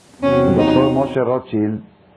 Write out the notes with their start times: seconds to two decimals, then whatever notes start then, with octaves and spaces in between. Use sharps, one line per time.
0.22 E2 C3 F#3 C#4
0.59 D#4